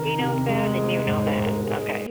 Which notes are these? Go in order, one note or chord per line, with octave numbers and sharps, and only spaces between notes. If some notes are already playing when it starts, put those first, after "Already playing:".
Already playing: C3 D#3 A#4
C3
G#3
G#3
G#2 C5
A#4
G#2
A#4
A#4
G#3 G#4